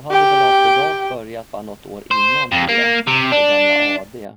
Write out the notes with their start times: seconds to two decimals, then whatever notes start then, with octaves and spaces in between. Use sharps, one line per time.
0.11 G4 G5
2.11 C5
2.52 F2
2.69 A#3
3.07 C3
3.32 D4